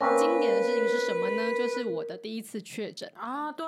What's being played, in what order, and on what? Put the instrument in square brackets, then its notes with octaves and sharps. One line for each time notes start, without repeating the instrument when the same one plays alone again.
[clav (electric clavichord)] A#3 C4 C#4 [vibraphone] A#4 [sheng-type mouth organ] B4